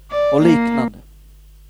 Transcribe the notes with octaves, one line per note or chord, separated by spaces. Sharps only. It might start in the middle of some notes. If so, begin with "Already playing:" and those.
D5
A#3